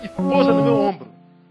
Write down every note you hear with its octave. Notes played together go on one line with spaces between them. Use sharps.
F#3 C#4
F#3
F3
D3
C#3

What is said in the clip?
e pousa no meu ombro.